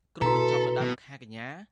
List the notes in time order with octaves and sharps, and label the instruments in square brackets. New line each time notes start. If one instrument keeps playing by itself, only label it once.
[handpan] B2 E4 [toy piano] F#4 A#5 [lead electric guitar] A4 [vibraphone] B4
[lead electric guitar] B2